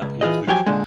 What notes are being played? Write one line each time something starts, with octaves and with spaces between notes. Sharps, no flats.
C#2
E3 F4 G#4 D#5
F3 F#3 G4 G#5
A#2 D3 G#3